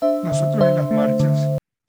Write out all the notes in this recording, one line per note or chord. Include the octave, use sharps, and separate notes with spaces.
D4 C5 E5
D3
D3 C5 E5
A3
D3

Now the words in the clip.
nosotros en las marchas